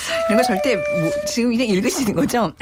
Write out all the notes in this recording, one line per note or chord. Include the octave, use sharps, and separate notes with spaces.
E5
F#5
D5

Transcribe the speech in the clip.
이런 거 절대 뭐 지금 그냥 읽으시는 거죠?